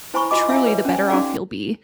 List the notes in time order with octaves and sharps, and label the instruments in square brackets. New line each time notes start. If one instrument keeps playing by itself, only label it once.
[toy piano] E4 C5 G#5 A#5 B5 C#6
F4 F#4 D#5 G#5 D6
E5 F5 G#5 A#5
B4 C#5
C#4 G#5
C#4 D#4 F#4 G#4 D5 F5